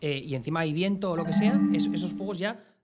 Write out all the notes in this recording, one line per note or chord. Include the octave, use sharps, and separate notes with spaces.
G3
E3
G#3
G3
D4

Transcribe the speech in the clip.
eh, y encima hay viento o lo que sea, esos fuegos ya